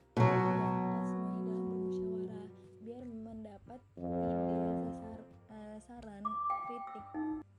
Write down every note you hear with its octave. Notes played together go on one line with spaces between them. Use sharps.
B2 F#3
F2
D6
G5
E6
D#4